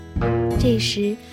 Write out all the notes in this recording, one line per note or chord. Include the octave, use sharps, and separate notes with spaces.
A2
A#2
A#2